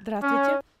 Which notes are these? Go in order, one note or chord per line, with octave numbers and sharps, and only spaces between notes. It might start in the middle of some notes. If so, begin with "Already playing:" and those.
C#4